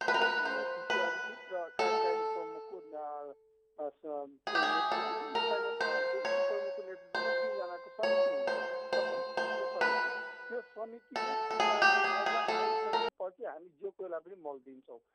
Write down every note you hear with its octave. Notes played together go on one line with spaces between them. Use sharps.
C5
B4
A#4
B4
C5
B4
A4
G#4
G4
G#4
A4
A#4
C5
C#5
C5
C#5
C5
C5
C5
B4
A4
A4
G#4
G4
G#4
G#4
A4
A#4